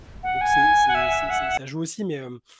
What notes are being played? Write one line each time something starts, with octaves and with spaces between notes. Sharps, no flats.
F#5
G#5
F#5
E5
F#5